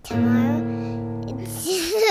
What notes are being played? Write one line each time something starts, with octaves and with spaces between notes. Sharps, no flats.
D2 A2 A#3 E4 A#4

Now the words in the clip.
Tomorrow, it's